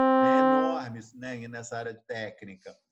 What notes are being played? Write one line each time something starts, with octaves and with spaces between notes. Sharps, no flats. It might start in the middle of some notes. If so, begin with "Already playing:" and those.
Already playing: C4